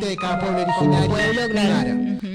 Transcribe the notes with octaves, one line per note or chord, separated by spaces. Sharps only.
D#6
F5
E5
A#5
D3
G#1
A#6
G#3
B3